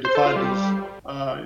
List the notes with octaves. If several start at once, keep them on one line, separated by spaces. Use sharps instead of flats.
C5
A4
F4
G3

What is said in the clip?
defied his uh,